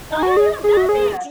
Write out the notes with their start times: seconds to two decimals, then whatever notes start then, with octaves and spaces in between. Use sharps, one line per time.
0.12 D#4
0.23 F#4
0.37 G#4
0.64 G#4
0.77 F#4
0.89 G#4